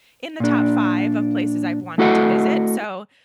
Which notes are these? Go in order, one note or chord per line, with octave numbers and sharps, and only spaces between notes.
A#2 D4
A3 E4 F#4 A4 D#5 F#5